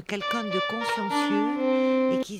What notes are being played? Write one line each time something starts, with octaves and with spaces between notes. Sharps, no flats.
D5
D5
A#4
D4
C4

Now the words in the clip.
quelqu'un de consciencieux et qui